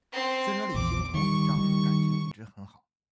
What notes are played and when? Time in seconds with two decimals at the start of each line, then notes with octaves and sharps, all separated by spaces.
0.13 C4 C6
0.74 A#1 E2 D6
1.14 D#3 G3 C#6
1.56 D#3 G3